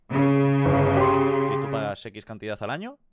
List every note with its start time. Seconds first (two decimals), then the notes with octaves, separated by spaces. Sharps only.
0.10 C#3
0.65 G1
0.97 G4 C6